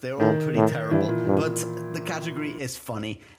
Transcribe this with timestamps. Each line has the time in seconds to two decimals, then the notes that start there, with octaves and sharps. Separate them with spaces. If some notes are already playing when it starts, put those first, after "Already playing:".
0.19 A2 D#3
0.55 A2
0.91 G2 E3
1.09 A#2
1.26 G2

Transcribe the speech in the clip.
They're all pretty terrible. But the category is funny.